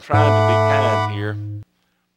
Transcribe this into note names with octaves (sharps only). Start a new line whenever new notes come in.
G#2 A3 F#5 B5 D6